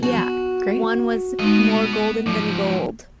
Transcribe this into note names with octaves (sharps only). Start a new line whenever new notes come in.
B3 F#4
G#3 B3 D#4 D#5
G#2 F3 F#3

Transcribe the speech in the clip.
Yeah. Great. One was more golden than gold.